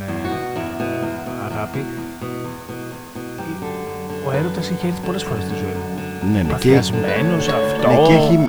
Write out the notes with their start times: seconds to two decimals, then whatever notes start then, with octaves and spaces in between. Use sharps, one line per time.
0.08 E2
0.25 F#4
0.32 B2
0.56 E2 E4
0.80 B2
1.02 E2
1.26 B2
1.50 E2
1.74 B2
1.97 E2
2.21 B2
2.44 E2
2.69 B2
2.91 E2
3.15 B2
3.38 F#2 G4
3.62 D3
3.86 F#2
4.10 D3
4.33 F#2 B4
4.56 D3
4.80 F#2
5.03 D3
5.27 F#2
5.50 D3
5.75 F#2
5.98 D3
6.21 F#2
6.45 D3
6.69 F#2
6.93 D3
7.08 B4
7.15 D2 C#5
7.40 D3
7.48 C#5
7.63 D2
7.79 D5
7.87 D3
8.11 D2 E5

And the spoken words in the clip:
ε, ε, αγάπη. Η- Ο έρωτας έχει έρθει πολλές φορές στη ζωή μου. Ναι, ναι. Και, Παθιασμένος, αυτό... ναι, και έχει,